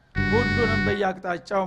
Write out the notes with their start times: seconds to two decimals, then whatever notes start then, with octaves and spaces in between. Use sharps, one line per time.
0.16 F#1 G2 F#4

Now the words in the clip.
ሁሉንም በየአቅጣጫው